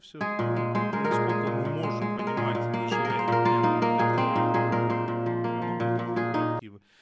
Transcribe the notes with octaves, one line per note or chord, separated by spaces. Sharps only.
G#3 G#4
A#2
G#3
G#3 C5
G#3 A#4
A#4
A#2 G#4
G#3 G#4
A#2
A#2
G#3
G#3
G#3
A#4
A#2 G#4
A#2
A#3
A#3 G#4
A#4
A#3
C5
A#2 A#4
A#3 F4
A#3 D#4
A#3 A#4
A#2 G#4
A#3 C4
A#2 D#4
A#2 G#4
A#2 A#4
A#2 C5
A#2
F3
A#3
F3
A#2
A#2
A#2 G#4
A#2 D#4